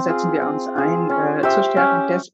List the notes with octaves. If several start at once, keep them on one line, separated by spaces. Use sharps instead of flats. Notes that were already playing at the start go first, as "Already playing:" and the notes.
Already playing: C4
F4 G#4
C4
F4 G#4
C#4
G4 C5 E5
C#4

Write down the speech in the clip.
setzen wir uns ein äh, zur Stärkung des